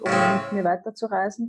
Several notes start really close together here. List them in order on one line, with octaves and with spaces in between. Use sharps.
A2 C#3 C4